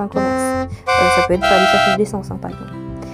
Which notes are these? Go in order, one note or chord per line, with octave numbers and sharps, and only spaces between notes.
C4
C5 F#5 D6
E5 F5 G5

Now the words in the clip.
un commerce. Ça peut être aller chercher de l'essence hein, par exemple.